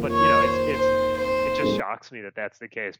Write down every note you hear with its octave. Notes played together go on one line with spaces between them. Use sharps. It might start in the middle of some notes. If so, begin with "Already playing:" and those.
Already playing: F2 C3 D#3 A#3 F4
C#5
C5
C5
C5
A#2 G#3 C4 D#4 G#4